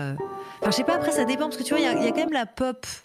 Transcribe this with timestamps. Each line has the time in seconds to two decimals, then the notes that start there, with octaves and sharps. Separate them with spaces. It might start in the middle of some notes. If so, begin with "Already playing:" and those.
0.18 G4 A#5
0.62 G4 A4 C#5 D5 E5
0.88 D4 C#5 F#5
1.16 B3 A4
1.71 E4 A4 B4 D5
1.92 C#4 D#4 F4 G4 F5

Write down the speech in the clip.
euh, Enfin, je sais pas, après ça dépend, parce que tu vois, il y a- il y, a quand même la pop